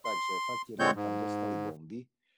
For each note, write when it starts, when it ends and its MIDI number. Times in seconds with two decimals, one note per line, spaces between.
0.05 0.62 84
0.79 0.91 46
0.79 0.91 50
0.79 0.91 56
0.79 0.91 60
0.79 0.91 73
0.79 0.91 91
0.95 1.69 44